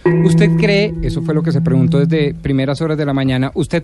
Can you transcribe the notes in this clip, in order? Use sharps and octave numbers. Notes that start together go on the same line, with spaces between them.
E3 F4